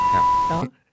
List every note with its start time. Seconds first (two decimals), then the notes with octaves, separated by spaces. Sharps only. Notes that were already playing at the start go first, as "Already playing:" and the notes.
Already playing: B5